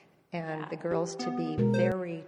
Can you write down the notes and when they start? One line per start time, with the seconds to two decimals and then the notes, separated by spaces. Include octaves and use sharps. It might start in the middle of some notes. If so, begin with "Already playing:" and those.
0.91 G4
1.19 B3
1.58 B2 G#3 A#4
1.74 C5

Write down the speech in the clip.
and the girls to be very